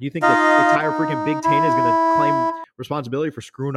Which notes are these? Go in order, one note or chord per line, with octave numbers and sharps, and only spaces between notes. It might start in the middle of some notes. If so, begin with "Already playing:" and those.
D#4 F4 D#5 F5
D#4
E4